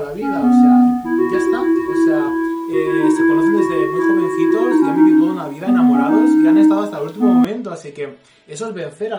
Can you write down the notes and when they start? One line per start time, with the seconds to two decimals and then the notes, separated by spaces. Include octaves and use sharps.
0.21 C#4
0.42 B3
1.04 E4
1.18 F#4
1.33 E4
1.47 F#4
1.61 E4
1.75 F#4
1.89 E4
2.73 F#4
2.87 E4
3.01 D#4
3.14 E4
3.35 E4
3.57 F#4
3.78 F#4
3.98 E4
4.20 F#4
4.41 E4
4.51 F#4
4.61 E4
4.71 D#4
4.82 C#4
4.96 D#4
5.10 D#4
5.66 B3
5.80 B3
5.94 C#4
6.08 D#4
7.20 B3